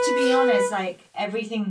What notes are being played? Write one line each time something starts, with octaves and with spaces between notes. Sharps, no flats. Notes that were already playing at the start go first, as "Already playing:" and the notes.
Already playing: B4